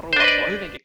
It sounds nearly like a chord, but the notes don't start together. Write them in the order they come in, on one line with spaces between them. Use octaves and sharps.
C5 D4 D#5 B4 D5